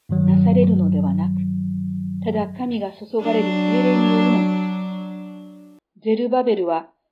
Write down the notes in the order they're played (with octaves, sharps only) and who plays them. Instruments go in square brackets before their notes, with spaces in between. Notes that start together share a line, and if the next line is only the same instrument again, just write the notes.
[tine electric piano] G2 D#3 F#3
[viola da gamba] F#3 D4